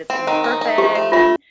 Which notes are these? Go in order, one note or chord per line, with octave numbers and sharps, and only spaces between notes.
C4
D#3
D#4
D#4
F3 G4
A3
A3 F4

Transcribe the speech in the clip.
it's going to be perfect and